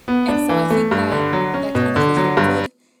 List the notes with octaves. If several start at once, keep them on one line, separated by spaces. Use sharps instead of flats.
B3
D4
E3
A3
G2
D3
F#3
C#4
B2
D3
F#3
G2